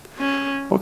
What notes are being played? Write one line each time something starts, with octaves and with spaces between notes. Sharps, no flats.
C#4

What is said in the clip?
Og